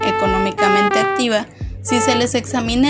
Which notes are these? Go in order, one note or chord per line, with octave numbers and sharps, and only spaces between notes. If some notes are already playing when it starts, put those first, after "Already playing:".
Already playing: A4
G#4
G4
A4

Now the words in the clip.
económicamente activa, si se les examina